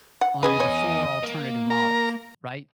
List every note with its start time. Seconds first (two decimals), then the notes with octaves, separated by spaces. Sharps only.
0.21 F#5
0.43 E2 C#4 G#4 B4 D#5 G#5
0.59 B3 C#5
1.23 A#3
1.70 A#4 A#5